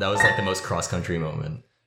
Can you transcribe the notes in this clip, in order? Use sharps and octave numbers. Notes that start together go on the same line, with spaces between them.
A5 A6 A#6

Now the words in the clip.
That was like the most cross country moment.